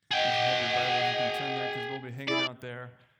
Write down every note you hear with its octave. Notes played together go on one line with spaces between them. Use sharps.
G#4 D#5 F#5 G5
E4 G#4 D5